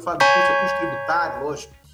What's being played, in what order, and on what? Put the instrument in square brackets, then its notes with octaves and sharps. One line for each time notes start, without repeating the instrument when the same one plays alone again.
[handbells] C#5 G#5 A#5 C#6 G6 B6